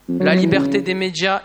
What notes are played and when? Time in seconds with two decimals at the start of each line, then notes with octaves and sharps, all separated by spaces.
0.08 F2
0.20 F#3
0.31 F#3
0.42 E3
0.54 C#3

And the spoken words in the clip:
la liberté des médias